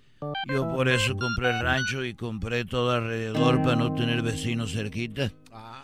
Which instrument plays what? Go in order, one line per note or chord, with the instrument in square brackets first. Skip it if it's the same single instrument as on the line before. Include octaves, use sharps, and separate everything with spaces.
[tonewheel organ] D3
G5
C5
E3
C3
C5
G2
F6
F#5
E2
F#6
[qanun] D#3 C4